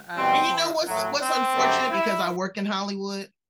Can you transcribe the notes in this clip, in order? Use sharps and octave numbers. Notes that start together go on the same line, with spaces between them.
B2 G3 C4
A2 F#3
C4
F#2 D3 G3
E4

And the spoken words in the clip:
Uh, And you for- know what's what's unfortunate because I work in Hollywood.